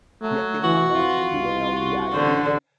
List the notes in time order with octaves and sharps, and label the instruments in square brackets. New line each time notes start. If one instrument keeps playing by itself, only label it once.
[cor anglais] F#3 [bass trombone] A3
[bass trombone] E3 [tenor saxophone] F#4
[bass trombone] F2 [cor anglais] F4
[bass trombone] C2
[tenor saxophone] F#4
[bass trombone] A1 [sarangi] D3 [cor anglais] C5